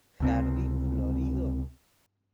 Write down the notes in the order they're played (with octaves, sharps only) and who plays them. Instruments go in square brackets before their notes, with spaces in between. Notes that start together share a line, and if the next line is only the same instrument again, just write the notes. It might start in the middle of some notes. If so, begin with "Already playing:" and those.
[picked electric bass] C#2 C3 C4